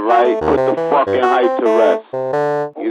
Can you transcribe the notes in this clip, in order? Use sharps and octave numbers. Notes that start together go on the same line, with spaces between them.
F#4
A3
D#2
C3
E3
G2
F#4
C4
A3
C3
D3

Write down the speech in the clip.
right. Put the fucking hype to rest. You